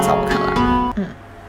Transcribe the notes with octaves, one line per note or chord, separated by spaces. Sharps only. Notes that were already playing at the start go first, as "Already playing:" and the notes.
Already playing: C#3 F#3 A3
C#4
B3